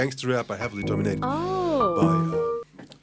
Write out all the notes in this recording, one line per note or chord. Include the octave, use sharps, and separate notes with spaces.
C#7
G#1
D6
E3
A#4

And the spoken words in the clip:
gangster rap are heavily dominated Oh. by um,